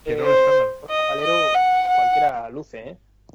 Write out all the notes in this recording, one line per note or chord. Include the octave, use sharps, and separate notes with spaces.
C5
D#5
D#5
F#5
F#5